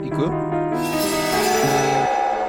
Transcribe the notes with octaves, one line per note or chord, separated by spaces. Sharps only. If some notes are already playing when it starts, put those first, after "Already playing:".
Already playing: D#3 G3 E4
D#3 E4
F#4
D#4 F4
D#3
D#4 F4
B3 E4
D#4
G3
D#4
A3 F#4 G#4
G4 A4
C#3
G4 A4